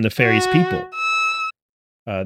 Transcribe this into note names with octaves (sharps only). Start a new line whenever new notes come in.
F#4
E6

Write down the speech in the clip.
nefarious people uh,